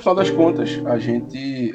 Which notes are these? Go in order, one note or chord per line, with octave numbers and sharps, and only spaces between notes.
B2 D#3 D4 G4 A#4 C#5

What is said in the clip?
final das contas, a gente,